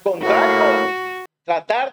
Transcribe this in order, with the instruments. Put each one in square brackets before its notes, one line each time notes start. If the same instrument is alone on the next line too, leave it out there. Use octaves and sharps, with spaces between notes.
[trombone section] A2 A3 A#3 [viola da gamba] F#4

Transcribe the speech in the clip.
contrario, tratar